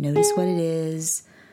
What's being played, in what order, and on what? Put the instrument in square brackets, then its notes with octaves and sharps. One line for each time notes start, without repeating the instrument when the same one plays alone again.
[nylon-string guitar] G#4